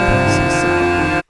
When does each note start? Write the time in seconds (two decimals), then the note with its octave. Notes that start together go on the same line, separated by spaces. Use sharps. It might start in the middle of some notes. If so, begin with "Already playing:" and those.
Already playing: D3 F3 G3
0.10 C3
0.27 D#3
0.46 D#3
0.63 F2
0.80 F2
0.98 D#3